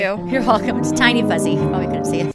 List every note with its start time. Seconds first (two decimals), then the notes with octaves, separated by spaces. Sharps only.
0.17 F3
0.32 D4
0.48 G2
0.64 B3
0.80 D#3
0.97 B3
1.12 G#2
1.28 G3
1.45 D3
1.59 D#2
1.76 D#2
1.91 G3
2.07 D3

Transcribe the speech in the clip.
you You're welcome. It's tiny fuzzy. You probably couldn't see it.